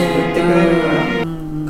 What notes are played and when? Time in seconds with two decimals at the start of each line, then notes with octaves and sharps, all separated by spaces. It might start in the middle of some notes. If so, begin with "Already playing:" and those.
Already playing: C#3 F3 B3 F4 G#4
0.52 F#3 B3 F4 A#4